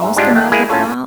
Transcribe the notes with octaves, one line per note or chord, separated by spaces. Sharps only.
G#2 E5
G#2 G3 G#3 D4 F4 G4
D#2 A3 F#5 G5
G#3 A#3 E4 G#4
A2 C#4 F4 A4 C#5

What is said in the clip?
ausgemergelt war